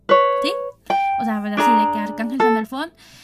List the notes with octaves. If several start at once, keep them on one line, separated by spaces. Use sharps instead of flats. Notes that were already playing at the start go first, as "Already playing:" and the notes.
B4 C#5
G5
D4 G#4 A#5
A4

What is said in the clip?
¿sí? O sea, pues así de que Arcángel Sandalfón,